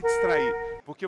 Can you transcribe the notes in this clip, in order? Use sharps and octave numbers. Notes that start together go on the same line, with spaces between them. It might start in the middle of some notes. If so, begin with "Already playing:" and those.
A#4 F#5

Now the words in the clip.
distrair, porque